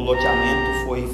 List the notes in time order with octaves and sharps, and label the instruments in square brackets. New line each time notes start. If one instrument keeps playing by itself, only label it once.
[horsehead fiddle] G4 A#5